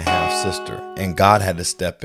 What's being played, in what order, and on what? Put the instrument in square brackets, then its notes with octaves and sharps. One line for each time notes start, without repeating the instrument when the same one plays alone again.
[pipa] G#3 F#4